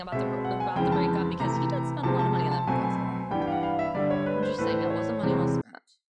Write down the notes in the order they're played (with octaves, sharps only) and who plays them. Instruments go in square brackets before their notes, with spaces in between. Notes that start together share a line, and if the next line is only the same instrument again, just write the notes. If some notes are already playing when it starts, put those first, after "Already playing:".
[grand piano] B2 G#3 C4 E5
F#5
G#5
F2 C#3 E3 G#3 C4 G5
A5
C3 E3 A3 A#5
C3 F3 G#3 C4 A5
A5
A5
A5
B2 F#3 A3 C4 G#5
G#5
G2 E3 G3 B3 G5
G5
F5
F#5
F5
E5
G2 D3 G3 D5
C#5
B4
C5
A2 E3 A3 B4
C5
C5
C#5
E2 C3 E3 G#3 C4